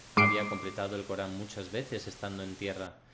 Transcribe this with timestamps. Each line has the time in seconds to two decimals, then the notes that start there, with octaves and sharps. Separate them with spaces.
0.17 G#2 D6 C7 D7